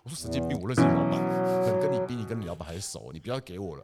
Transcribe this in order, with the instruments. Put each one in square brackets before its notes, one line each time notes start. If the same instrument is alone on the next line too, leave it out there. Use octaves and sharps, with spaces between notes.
[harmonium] E2
[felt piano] B2 E3 C#4 [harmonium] F#3